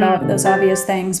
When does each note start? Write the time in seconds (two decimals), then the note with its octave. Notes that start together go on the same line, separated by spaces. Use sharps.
0.21 C3 D#3 A4
0.46 G4 C5 A6